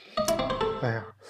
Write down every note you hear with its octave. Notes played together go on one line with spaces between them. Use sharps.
D#5
E4
C4
C5
A4